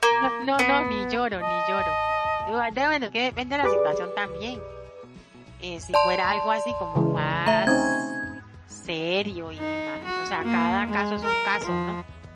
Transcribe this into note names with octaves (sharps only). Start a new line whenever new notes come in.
A#3
B3
D#5 A5
G4 G#4 B4 D5 D6
D5 A5 C6
C#3 E3 G#3
A3 E5 A#5
C4 C#4 D#4 G#6
D#4
F#4
A#3
G#3
A#4
F3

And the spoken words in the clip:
No, no, ni lloro, ni lloro. Bueno, que depende de la situación también. Eh, si fuera algo así como más serio y más, o sea, cada caso es un caso, ¿no?